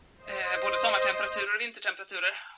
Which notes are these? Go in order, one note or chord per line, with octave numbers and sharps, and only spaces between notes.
C5 D#5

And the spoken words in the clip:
eh, både sommartemperaturer och vintertemperaturer.